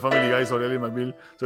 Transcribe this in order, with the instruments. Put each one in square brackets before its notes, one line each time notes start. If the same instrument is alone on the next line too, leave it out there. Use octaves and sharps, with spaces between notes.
[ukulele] E4 B4 D5 E5